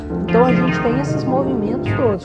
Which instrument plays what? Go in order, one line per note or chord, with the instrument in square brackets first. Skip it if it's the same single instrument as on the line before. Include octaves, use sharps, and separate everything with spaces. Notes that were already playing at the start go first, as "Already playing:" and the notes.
Already playing: [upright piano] D2
D3 F3 C4
[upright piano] D2 [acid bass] F3
[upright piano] C3 D#3 G#3 D4 [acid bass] F3
[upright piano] D#2 [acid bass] D#3
[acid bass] D3 [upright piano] D#3 G3
[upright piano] G#2 [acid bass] B2
[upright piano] F3 C4 D#4 G4
D2
D3 G3 C4 F4
[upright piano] B1 [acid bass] G#2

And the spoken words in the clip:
Então a gente tem esses movimentos todos.